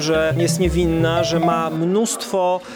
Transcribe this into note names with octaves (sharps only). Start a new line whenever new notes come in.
C#2 C#5
C3
D5
E3
C#2
C#2
C3
A2 E5
F3 E5
F5
A#3